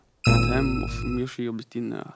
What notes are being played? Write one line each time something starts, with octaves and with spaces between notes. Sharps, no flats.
G#1 A#2 E6 D#7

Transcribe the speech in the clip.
met hem of Miyoshi op de tien